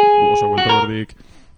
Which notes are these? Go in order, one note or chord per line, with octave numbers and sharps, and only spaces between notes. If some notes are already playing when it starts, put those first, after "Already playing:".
Already playing: G#4
F#4
A#4